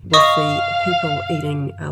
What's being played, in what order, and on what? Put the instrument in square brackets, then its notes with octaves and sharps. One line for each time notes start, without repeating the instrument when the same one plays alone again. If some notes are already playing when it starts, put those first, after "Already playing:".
[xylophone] D#5 C#6 D#6 [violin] F5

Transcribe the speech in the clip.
with the people eating uh,